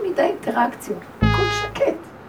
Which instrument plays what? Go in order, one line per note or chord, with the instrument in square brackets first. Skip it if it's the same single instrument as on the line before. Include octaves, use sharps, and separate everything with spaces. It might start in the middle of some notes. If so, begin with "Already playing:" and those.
[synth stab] A1 [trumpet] G#4